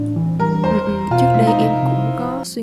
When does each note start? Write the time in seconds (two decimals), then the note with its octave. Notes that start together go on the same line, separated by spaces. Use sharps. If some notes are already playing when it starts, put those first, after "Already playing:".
Already playing: A2 D4
0.16 E3
0.40 G3 A#4
0.64 E2 C5
0.88 E2
1.11 B2 F4
1.34 G#3 E4
1.47 D#4
1.59 C3 E4
1.82 C3